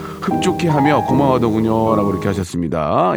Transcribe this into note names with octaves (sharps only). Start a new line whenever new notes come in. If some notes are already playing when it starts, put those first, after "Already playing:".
Already playing: E2 D#3 G3
E2 D#3 G3 G5
A#5
G#5
G5
G#5
E2 D#3 G#3 A#5
E2 D#3 G#3 C#6